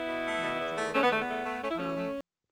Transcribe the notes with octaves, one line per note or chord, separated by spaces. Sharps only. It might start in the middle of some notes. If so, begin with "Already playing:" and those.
Already playing: B3 E4
B2
A3
B2
E2
A3
E2 A3 C#4
B3
E2 A3
B3
A3
A3
A3 C#4
E4
F#3 A3 C#4
A3